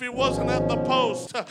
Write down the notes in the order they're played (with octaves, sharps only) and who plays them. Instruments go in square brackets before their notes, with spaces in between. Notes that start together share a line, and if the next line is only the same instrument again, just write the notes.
[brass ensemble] G#1 [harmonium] B2 F3 C#4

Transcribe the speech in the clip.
he wasn't at the post,